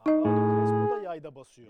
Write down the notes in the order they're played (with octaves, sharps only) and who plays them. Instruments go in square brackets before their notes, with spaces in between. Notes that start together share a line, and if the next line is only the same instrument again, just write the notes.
[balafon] D#4 D#5
[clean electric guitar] A2 [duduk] G#4